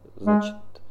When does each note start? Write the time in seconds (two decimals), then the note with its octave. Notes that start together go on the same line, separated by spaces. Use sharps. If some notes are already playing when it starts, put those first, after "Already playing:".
0.27 G#3